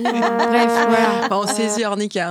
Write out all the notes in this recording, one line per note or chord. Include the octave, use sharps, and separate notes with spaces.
A#3
G#3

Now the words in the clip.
Bref, voilà. on saisit Ornica.